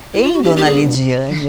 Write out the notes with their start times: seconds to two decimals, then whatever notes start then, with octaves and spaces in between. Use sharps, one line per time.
0.14 E4
0.23 F4
0.33 F#4
0.43 A#2 G3 B3 D4 G4
0.56 G4
0.65 G#4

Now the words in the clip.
Hein, dona Lidiane?